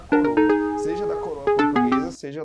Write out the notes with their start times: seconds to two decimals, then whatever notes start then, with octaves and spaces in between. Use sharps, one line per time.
0.12 D4 A#4
0.24 A#4
0.37 D#4 A4
0.50 G#4
1.47 G#4
1.59 D4 A4
1.76 B3 G#4
1.92 C4 G4